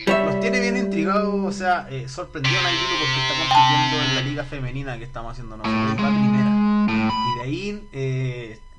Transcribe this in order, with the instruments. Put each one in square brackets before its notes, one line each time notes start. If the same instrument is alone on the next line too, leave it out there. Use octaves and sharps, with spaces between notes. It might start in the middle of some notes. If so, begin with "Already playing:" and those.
[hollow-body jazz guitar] G3 C#5 E5
[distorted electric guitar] C3
[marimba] G5 A5
[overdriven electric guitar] A2
G#3
A2
B5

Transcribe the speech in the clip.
los tiene bien intrigados, o sea, eh, sorprendió a Naibilu porque está compitiendo en la liga femenina que estamos haciendo nosotros y va primera. Y de ahí eh,